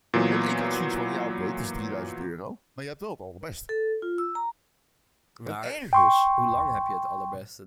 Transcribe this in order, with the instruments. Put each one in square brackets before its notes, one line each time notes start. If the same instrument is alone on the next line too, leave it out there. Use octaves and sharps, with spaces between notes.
[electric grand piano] A#2 E3 F#3 B3
[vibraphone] A4
F4
E6
A#5
[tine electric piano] G5 C6 C#6